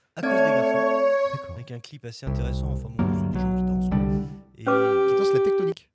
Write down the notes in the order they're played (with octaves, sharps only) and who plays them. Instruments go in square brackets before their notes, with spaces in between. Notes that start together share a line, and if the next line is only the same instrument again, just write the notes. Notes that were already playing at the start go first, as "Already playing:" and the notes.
[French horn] A3 [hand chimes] C4 D5 G#6 [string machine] C#5
[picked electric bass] C2
D2 G2 F#3 A#3
B1 F#3
C2 D3 G3
[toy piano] C#4 B4 D6 [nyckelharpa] G4